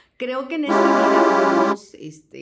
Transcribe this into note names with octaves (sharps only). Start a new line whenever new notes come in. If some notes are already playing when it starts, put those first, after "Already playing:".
G#3 C#4 E4 F4 G4